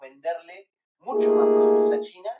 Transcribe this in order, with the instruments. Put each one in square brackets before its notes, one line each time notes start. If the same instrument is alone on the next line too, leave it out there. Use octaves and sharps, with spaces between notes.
[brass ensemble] A3 A#3 D#4 F4 G4 G#4